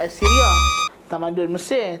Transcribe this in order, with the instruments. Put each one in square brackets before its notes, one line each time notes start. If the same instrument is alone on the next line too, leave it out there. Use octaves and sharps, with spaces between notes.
[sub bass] C#2 [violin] D6 D#6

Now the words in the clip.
Assyria. Tamadun Mesir.